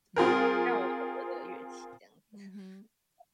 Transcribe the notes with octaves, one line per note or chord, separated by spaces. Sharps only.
C4 F4 G#4 A#4